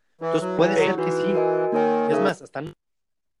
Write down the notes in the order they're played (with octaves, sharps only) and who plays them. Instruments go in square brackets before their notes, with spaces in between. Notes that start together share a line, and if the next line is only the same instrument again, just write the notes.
[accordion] E3 [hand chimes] E4 B4 E5
[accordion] F#3
[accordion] E3 [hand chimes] E4 G#4 C#5 F#5
[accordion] F#3
[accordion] E3 [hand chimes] D#4 F#4 B4
[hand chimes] F#4 A#4 D#5 G#5
[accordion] D#3 [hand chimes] A#3 D#4 A#4 C#5 G#5
[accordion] C#3 [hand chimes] D#4 A#4 E5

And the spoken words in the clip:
Entonces puede ser que sí. Es más, hasta